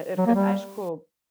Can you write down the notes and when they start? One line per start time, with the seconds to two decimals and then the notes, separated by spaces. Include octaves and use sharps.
0.18 F#3
0.27 A#3
0.35 G3